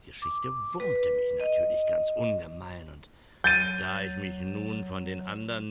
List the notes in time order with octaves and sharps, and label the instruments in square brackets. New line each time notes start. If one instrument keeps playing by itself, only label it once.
[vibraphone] D6
B4
D#5
[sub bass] F#3 [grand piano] G6 A6 D#7